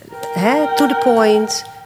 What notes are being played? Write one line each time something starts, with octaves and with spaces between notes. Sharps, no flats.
A#4 G5